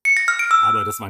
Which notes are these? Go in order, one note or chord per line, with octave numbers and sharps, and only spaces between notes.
C#7
A#6
F6
D7
E6